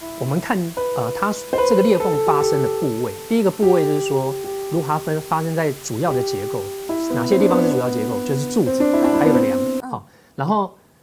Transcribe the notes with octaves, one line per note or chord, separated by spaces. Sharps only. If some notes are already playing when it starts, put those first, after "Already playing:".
Already playing: E4
B4
C5
B4
A4
A4
G4
A4
G4
G4
G4
E4
B3
C4
D4
B3
B3
C4
D4
E4
D4
E4
B3
C4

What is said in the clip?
我们看呃它这个裂缝发生的部位，第一个部位就是说，如果它分发生在主要的结构，哪些地方是主要结构？就是柱子，还有梁。好，然后